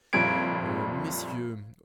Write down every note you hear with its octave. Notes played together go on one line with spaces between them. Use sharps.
F#1 F2 A#2 G3 G#6 D7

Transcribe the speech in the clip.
Euh, messieurs,